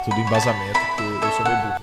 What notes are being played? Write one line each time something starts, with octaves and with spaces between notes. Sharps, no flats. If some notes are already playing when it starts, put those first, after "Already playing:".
Already playing: F#4
B5
C#5
A5
B5
E4 B5
E5
A4 C#5 E5
F#5